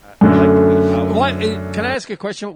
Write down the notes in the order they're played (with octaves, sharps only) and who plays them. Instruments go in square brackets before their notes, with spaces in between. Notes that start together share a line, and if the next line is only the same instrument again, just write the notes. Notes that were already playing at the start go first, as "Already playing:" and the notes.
[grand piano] F#2 D3 A3